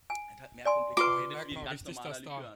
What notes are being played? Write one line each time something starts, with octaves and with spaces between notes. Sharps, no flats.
G#5
D5 G#5 C6
F4 B4 C6 D6